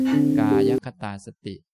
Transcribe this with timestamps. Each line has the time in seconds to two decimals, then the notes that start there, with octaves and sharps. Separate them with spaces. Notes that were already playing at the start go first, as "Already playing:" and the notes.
Already playing: C4
0.12 D3
0.32 D3
0.51 C4 G4